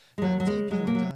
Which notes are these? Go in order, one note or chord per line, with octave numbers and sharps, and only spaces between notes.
G#3
D#2 F#3
F#3
C#3 G#3
F#3 G#3
A#3
F#3